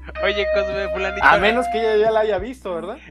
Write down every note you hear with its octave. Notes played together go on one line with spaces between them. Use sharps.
D#5
F5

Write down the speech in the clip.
Oye, Cosme, fulanito. A menos que ella ya la haya visto, ¿verdad?